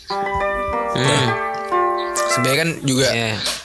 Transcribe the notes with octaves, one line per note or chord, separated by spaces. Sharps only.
G3
B5
D5
A#3
A3
G4
F4
D5
E5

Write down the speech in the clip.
Hmm. sebenarnya kan juga Iya.